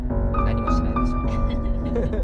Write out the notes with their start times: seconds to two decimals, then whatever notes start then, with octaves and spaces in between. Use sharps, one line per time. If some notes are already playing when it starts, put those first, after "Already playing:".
Already playing: B2
0.10 F#1
0.34 D#6
0.38 F#1 D6
0.67 E2 D#6
0.95 B2 D6
1.24 F#1
1.52 F#1
1.82 E2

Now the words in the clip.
う何もょう。ん